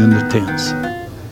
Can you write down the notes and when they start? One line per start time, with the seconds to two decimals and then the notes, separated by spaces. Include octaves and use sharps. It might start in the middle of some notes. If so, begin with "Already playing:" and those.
Already playing: B3
0.11 D#3
0.29 G#2
0.47 D#3 B3
0.66 D#3
0.83 F4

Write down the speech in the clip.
in the tents.